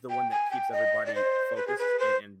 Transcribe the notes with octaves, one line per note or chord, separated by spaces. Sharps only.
G5
G#5
G5
D#5
D5
C5
B4
G#4
B4
C5